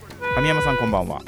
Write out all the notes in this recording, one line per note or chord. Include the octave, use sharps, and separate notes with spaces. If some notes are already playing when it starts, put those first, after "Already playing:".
B4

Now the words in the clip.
神山さんこんばんは。